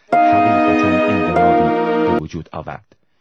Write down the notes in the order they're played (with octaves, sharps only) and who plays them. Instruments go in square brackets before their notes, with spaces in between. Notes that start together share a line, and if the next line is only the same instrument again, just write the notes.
[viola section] B3 D#4 G#4 D#5 [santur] F5
[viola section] F3 A#3 D#4 A#4 [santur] F5